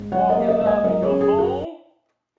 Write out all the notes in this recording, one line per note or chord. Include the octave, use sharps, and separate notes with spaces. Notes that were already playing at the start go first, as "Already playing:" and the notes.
Already playing: G#2
F#3 C#5 F#5
A#4 D#5
A#3
A#4 D#5
G#2
D#5 G#5
F#3 A#4 D#5
G#4 C#5
C#4
G#4
F#2
F#4 A#4